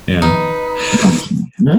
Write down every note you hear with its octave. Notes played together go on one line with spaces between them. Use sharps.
D#4 B4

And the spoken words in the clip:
Ja. Ne?